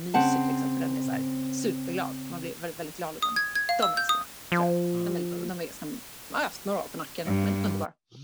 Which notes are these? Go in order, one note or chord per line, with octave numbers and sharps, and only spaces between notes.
C#3 C4 F#5 A5
D#6
G#6
G#6
F5
E6
G6
D#6
F3
G2